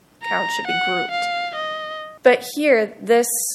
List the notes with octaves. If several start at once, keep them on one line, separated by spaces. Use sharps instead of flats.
A#5
F#5
F5
D#5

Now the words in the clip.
count should be grouped. But here, this